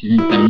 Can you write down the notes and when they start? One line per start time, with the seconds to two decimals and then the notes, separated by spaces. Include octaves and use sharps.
0.18 E4
0.30 A#2 G3 D#4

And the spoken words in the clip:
извините, там